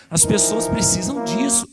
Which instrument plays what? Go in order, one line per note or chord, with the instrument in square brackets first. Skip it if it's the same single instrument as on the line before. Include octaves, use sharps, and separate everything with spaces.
[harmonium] E3 F3 D#4 [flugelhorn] A#4
[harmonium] F#3 E4 [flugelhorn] A#3